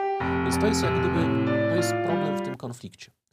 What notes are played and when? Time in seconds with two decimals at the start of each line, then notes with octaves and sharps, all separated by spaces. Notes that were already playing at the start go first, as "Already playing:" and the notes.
Already playing: G4
0.20 F1
0.52 F1
0.83 C3
1.16 A2
1.47 D5
1.78 F4
2.10 G3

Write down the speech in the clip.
Więc to jest jak gdyby, to jest problem w tym konflikcie.